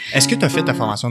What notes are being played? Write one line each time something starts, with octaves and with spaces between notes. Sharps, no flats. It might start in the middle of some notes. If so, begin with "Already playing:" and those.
C#3
C#3 F3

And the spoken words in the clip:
Est-ce que tu as fait ta formation